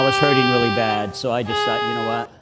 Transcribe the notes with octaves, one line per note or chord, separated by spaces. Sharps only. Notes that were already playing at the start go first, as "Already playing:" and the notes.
Already playing: G4
G#4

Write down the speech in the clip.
was hurting really bad. So I just thought, you know what?